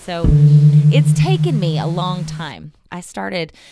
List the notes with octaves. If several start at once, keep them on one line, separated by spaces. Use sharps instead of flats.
D3 D#3